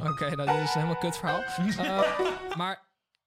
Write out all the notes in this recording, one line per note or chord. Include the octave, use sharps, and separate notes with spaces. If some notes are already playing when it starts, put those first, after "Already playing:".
D#6
A#4 B4 F#5 G#5 A5
C5 F#5 G6
A#6
B4 D5 D#5
F#4